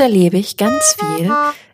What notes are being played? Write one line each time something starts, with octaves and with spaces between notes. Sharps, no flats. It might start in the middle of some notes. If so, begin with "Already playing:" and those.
D#5
G#4
D4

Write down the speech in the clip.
erlebe ich ganz viel,